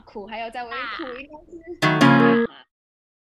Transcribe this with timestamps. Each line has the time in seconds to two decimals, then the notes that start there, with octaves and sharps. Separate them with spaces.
1.82 D#3 F#3 A3
2.01 C#3 F3 A#3 C#4 G#6
2.20 A#4